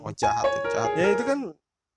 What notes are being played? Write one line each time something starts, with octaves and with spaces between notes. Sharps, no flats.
G#5
C#5
A#4
G#4
A#4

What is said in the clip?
oh jahat jahat ya itu kan